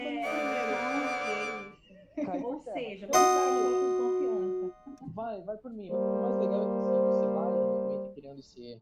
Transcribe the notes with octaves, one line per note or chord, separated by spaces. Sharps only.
D3 A#3 B3 C5 D5 F#5 D6 D#6
F#4 D#5 F#5 C6
G3 A#3 C5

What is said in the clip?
é, no primeiro. Então, ok. Ou seja, vamos dar um voto de confiança. Vai, vai por mim. O mais legal é que sim, você vai realmente criando esse,